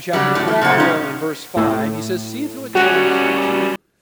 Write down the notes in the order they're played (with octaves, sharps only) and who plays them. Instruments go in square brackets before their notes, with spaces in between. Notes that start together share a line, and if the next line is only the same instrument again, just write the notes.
[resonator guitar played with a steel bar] C#3 F#3 G3
A2
A3
A#2 C#3 F#3 C5 F#5
G2 C#4 D#4
[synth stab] A2
[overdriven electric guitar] G3 C#4 [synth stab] F#4